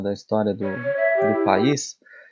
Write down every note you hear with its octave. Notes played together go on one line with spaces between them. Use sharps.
C#5
E5
G4
E4
G4